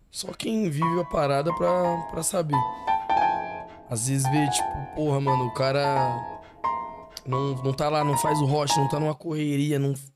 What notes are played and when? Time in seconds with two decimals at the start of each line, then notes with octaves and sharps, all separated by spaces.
0.82 B5 C#6
1.50 A#5 C6
1.67 A#5 C6
1.84 G#5 A#5
2.53 A5 B5
2.87 G5 A5
3.10 G5 A5
3.17 G#5
3.21 G5 A5
4.25 G5 A5
4.36 F#5 G#5
4.48 F#5 G#5
4.59 G5 A5
5.27 A5 B5
5.84 A5
5.96 G#5 A#5
6.64 A#5 C6
7.32 B5 C#6
8.01 B5
8.13 A#5
8.26 A5 B5
8.70 G#5 A#5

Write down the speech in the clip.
Só quem vive a parada pra, pra saber. Às vezes vê, tipo, porra, mano, o cara não, não tá lá, não faz o rocha, não tá numa correria, não.